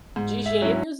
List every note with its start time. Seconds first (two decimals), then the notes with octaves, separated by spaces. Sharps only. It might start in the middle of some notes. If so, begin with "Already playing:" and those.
0.16 G#2
0.46 E5
0.61 F#3 C#4 E4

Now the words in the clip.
de gêmeos.